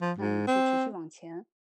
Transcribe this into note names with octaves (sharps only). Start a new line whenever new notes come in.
F3
G#2
C4